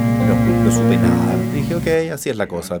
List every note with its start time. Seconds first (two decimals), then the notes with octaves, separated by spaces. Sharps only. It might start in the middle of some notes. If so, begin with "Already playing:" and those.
Already playing: C2 A#2 G#3
0.20 C4
0.48 F3
0.76 A#3
1.03 F2
1.31 F#3
1.59 C#2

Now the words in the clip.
no, no supe nada. Dije, ok, así es la cosa.